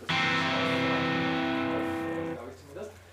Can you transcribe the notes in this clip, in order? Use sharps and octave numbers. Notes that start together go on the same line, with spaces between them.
E3 C4